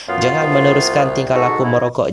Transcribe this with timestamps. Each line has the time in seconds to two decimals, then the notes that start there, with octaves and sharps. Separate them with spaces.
0.08 F#2 B3 F4 F5
0.41 C2
1.34 G#2 F#4 A4
1.63 E4